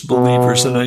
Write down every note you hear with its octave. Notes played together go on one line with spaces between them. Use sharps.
B2